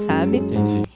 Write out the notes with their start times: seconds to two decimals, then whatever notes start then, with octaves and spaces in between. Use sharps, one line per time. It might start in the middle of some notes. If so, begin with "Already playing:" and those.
Already playing: G#3
0.09 F#2
0.33 G#3
0.55 G#2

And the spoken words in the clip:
sabe? Entendi.